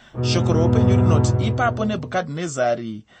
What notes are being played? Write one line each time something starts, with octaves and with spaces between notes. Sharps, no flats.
E2 G#2 B2